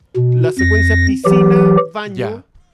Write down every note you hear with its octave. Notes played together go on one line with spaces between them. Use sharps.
B2
F2 A#6
E3 F#3 G4